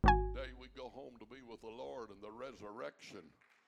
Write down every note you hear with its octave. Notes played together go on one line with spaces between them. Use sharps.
G#1 F#4 G#5